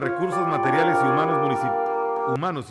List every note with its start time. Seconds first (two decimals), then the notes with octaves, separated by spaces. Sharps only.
0.02 F4 C#5
0.32 G3 D5
0.63 D4 C#5
0.73 A#4
0.83 C#5
0.94 G3 D5
1.01 C#5
1.08 D5
1.24 A#3 E5
1.54 A#3 F5
1.86 A#3
2.16 A#3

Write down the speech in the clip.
recursos materiales y humanos, humanos